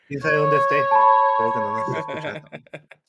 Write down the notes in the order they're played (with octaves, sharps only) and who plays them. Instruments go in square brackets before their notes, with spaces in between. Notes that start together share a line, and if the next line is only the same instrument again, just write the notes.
[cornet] C#5
[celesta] A5 B5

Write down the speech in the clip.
¿Quién sabe dónde esté? Espero que no nos esté escuchando.